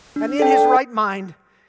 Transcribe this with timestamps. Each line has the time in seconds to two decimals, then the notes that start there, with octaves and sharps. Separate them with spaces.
0.16 D4
0.39 A4 D5 G5